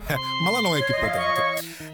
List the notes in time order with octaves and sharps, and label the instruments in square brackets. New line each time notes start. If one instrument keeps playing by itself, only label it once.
[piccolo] C6
[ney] C#5
D#5
F5
[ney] D#5 [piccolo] C#6
[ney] C#5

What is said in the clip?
ma la nave è più potente.